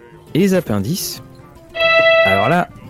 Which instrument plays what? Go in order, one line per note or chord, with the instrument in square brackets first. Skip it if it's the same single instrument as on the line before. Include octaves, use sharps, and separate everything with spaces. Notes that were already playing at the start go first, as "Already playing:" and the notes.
[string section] E5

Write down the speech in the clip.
Et les appendices. Alors là,